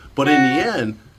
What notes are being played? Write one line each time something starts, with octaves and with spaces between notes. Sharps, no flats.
F#4